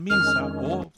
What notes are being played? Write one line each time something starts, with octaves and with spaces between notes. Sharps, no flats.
F2 D#3 G#3 C#4 F6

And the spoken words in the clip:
MINSA o